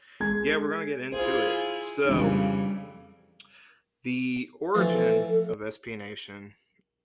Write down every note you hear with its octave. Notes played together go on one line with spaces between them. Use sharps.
G#3 G#6
E4 F4 G#4 C5
F2 C#3 E3 G3 D4
E3 F3 A3 A4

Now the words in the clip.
yeah, we're to get into it. So, the origin of SP Nation